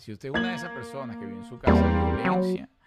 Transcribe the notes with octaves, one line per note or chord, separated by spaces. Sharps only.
A#3 G#6 F#7
E2 G3 A#3 C4
F#3